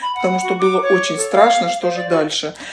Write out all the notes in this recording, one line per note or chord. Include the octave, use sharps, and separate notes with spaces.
B5
F#5
F#4
D6
C#5
A4
F5
F5
C5
D5
F#4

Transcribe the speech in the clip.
потому что было очень страшно, что же дальше,